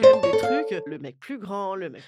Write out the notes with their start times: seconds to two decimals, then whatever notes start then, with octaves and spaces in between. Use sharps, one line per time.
0.03 C5
0.13 A5
0.23 C#5
0.33 A4
0.43 F5